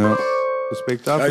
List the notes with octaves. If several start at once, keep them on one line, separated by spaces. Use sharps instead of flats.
C5
D5
C#6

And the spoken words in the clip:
ja. Respekt Ja, dafür.